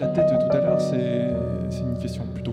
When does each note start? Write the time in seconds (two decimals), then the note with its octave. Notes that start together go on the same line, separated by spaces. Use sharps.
0.02 D3 F#3 B3 D#5
0.18 D#5
0.34 D#5
0.50 D5
0.67 D3 F#3 B3 D#5
1.32 E2 B2 F#3